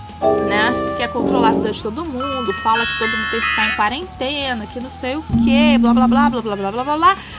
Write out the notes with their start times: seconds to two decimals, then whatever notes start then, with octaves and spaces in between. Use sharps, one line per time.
0.22 C2 G#4 D5 E5 G5
1.18 F#1 D3 G3 C#4
2.20 C#6 E6
2.50 A#6
2.74 F6 F#6 G#6 E7 G7
3.02 A6 C7
3.42 D#6 E6 A#6 B6 D#7
3.59 G#6 A#6 B6 C#7 D#7 F7
5.29 E1 A#3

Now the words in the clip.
né? Quer controlar a vida de todo mundo, fala que todo mundo tem que ficar em quarentena, que não sei o que, blá blá blá blá blá blá blá blá blá.